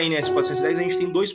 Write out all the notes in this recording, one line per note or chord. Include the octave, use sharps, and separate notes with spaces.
F#4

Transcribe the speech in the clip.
a INS 410, a gente tem dois